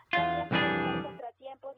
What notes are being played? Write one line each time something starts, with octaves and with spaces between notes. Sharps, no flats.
E2 F4
C2 F2 E3 G3 D4 G#4